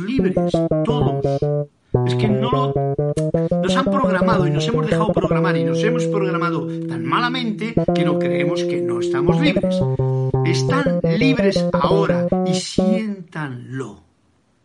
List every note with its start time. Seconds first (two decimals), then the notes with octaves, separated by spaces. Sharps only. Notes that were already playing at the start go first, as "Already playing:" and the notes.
0.18 F#3
0.37 F3
0.54 E3
0.71 D#3
0.89 D3
1.01 C3
1.06 C#3
1.24 C#3
1.42 D3
1.94 B2
2.23 C#3
2.29 C3
2.52 C#3
2.76 C#3
2.98 D3
3.17 D#3
3.34 E3
3.51 F3
3.69 F#3
3.86 G3
4.04 F#3
4.21 F#3
4.32 D#3
4.39 D3
4.57 D#3
4.74 D#3
4.91 E3
5.09 F3
5.17 E3
5.24 D#3
5.31 E3
7.77 E3
7.88 F3
9.29 E3
9.46 F#3
9.56 G3
9.63 F#3
9.81 C3
9.99 C3
10.34 C3
10.69 E3
10.86 F3
11.04 E3
11.21 D#3
11.39 G3
11.56 F3
11.74 F3
11.84 F3
11.91 E3
12.09 F3
12.32 F#3
12.78 F#3